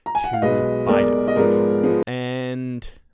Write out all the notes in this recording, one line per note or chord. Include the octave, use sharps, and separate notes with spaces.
A#5
G#5
F#5
F5
B1 B2 G#3 B4 D#5
B1 B2 G#3 A#4 D5
D#5
G#2 F3 G#3 B3 A#4 D5
F3 G#3 B3